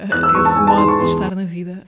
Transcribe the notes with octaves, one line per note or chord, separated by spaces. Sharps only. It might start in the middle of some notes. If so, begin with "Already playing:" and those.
E2 F#6
E6
E2 C#6
A5
G#2 G#5
A5
G#2 C6
C#6
E2 C6